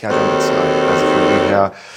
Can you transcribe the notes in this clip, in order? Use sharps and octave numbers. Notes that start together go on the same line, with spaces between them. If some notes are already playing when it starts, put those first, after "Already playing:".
D#2 D#3 F#3 C4 A4